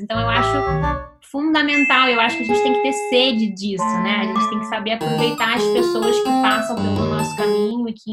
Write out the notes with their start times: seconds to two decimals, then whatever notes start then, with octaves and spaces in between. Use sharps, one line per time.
0.15 A1 C#5
0.34 G4 E5
0.67 B1 D3 D#3 C#5
0.82 B1 D4
1.69 C7 E7
2.28 E4
2.49 G#4
3.79 A3 C#5 A5 C6
4.36 D6
5.01 D#3
5.18 D4
5.38 D#6
5.57 G#3
5.77 F4
6.02 G#4
6.25 C4
6.51 E5
6.77 G2
6.96 D#2
7.19 A5
7.38 G#3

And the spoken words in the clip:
Então, eu acho fundamental. Eu acho que a gente tem que ter sede disso, né? A gente tem que saber aproveitar as pessoas que passam pelo nosso caminho e que